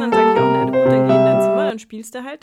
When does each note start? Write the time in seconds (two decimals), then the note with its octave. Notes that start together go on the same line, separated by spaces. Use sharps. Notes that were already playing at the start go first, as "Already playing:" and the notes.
Already playing: A#3
0.12 G3 A4
0.36 C3 A#4
0.61 C3
0.73 C5
0.86 C3
1.09 G3 E5
1.33 G3